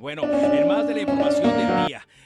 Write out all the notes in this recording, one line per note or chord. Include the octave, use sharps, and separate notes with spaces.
D4
C#4
D4
C#4
D4
A#3
F#3